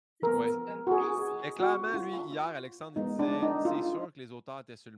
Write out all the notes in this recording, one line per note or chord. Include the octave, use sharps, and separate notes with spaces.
F3 B3 A#4
F#4
G#4
F#4
F4
F3 G#3 B3 D#4
D4
D#4
F4